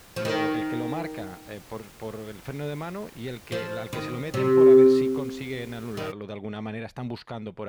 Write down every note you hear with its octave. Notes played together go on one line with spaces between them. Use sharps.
F3
D#3
F3
D#3
C3
D#3